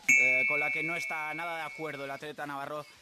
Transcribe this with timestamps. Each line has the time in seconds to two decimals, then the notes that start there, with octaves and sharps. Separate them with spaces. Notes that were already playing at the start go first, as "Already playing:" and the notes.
0.09 C#7 D7 E7